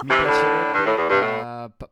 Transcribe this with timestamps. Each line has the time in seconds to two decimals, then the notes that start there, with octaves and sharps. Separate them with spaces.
0.08 C3 E3
0.25 A2 D3
0.73 G2
0.85 A2
0.97 E2
1.09 G2
1.22 A2